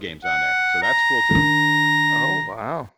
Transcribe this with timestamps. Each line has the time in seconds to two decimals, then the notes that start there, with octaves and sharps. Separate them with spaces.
0.24 F#5
0.82 A#5
1.31 D#3 D4